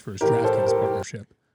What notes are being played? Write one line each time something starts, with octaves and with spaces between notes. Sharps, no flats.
A2 E3 G4 A#4
A4 C5
G4 A#4
G4